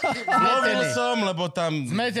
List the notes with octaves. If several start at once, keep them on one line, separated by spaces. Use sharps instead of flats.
C7
A#5 E6 A6
D#5 F#6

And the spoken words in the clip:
lovil som, lebo tam Zmetený.